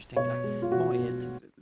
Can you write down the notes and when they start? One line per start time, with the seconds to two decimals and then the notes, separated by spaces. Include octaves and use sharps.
0.17 B2 C#5
0.44 G#3
0.62 F4
0.71 B2 F#4
0.99 B2